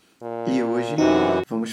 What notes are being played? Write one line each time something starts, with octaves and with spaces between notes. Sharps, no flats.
A#2
F#2 C3 E3 D#4 F#4